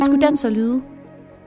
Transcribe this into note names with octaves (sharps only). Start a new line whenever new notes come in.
C#4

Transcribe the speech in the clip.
skulle den så lyde?